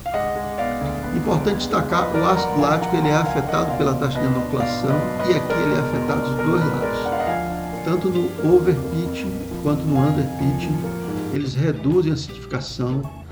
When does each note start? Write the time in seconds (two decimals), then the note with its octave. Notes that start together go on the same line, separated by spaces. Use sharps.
0.06 F5
0.14 G#3 D#5 F#5
0.35 G#3
0.58 B3 D5 F5
0.81 D2
1.03 B3
1.26 G#3
1.48 B3
1.70 G#3
1.92 F3 B4 D#5
2.14 F3 A#4 D5
2.36 A#3 F#5 A#5
2.59 F3 F5 G#5
2.81 A#3 F#5 A#5
3.03 D4 F#5 A#5
3.26 A#3 F5 G#5
3.48 A#3 D#5 F#5
3.70 B2 D5 F5
3.92 B2
4.15 B2 B4 D#5
4.38 D4
4.60 B2 D5 F5
4.83 F#3
4.89 B4 D#5
5.04 F#3
5.19 B4 D#5
5.26 D4
5.50 G#3 A#4 D5
5.71 B2
5.93 B2
6.08 A#4
6.16 D4
6.39 B2 A#4
6.61 B2 B4
6.82 G#3 A#4 D5
7.05 D4 F#5
7.12 F5
7.19 D#5 F#5
7.27 F3 F5 G#5
7.49 D4
7.73 A#3
7.94 F3
8.16 D4
8.38 A#3
8.61 F2
8.84 A#3
9.06 F2
9.28 F2
9.51 F3
9.73 F2
9.95 F2 F5 G#5
10.17 F2
10.40 F3
10.63 F3
10.84 A#3
11.07 G#2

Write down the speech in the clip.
Importante destacar, o ácido lático ele é afetado pela taxa de inoculação e aqui ele é afetado dos dois lados. Tanto no overpitching quanto no underpitching, eles reduzem a acidificação,